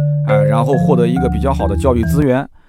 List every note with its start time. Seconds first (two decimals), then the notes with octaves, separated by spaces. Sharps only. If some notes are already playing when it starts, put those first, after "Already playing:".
Already playing: D3
0.29 D3 C5
0.73 F3
1.17 D2
1.60 E2
2.03 E3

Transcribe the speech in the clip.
啊，然后获得一个比较好的教育资源，